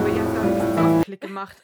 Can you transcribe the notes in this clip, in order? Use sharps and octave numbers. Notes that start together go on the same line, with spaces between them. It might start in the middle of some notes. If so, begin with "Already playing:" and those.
Already playing: F2 A2 G#3 F#4
F3
A2
G3 F4
A2
E3 E4